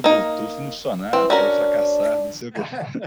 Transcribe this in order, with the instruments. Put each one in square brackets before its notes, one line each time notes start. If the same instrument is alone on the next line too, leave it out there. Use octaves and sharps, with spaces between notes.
[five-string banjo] A#3 D#4
[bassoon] E3 [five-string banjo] C4
[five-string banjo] C#4 F#4 A#4 [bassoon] D4